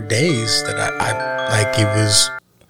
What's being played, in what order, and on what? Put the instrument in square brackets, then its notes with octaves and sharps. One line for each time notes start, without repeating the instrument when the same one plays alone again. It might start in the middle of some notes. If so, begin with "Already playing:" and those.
Already playing: [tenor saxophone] D3
[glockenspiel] C7
D6
A6
F6
D7
[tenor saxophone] D3
[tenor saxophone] C3 [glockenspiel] A5
[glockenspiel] G6
D6
C7
D6
A6
F6